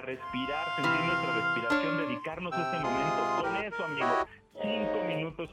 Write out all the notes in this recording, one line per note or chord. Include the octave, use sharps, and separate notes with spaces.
F5 C6
C3 E3 F6
D4 C#5
C3 G5 E6
C3 G#3 F4 G#4 C6 D#6
A2 G4 A#4
A#4
E4 F#4 G4 C#5 D#5
D#2 G#2 D#4 C#5